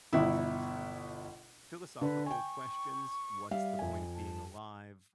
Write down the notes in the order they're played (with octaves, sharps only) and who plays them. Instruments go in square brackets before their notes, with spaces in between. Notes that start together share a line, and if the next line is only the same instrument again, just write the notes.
[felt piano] G1 B2 E4
[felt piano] D3 [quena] B4
[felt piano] G5 G#5 [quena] C#6
[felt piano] G3 F5 [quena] E5
[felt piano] F2 G#5
[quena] A5